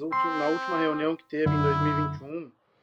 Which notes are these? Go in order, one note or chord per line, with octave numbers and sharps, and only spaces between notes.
C4 C6
F#2 D3 E4